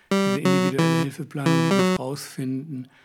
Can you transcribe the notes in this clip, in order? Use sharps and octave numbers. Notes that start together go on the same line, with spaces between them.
G3
F#3
E3
E3
G3
F#3